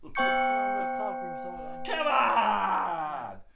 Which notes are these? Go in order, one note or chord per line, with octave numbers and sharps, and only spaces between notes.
B3 C5 G5 C#6 G6 C#7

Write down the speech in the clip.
No, but it's called cream soda. Come on!